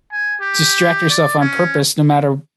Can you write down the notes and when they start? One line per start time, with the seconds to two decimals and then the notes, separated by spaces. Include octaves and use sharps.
0.12 G#5
0.41 G4
1.10 D5
1.40 C#4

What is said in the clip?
distract yourself on purpose, no matter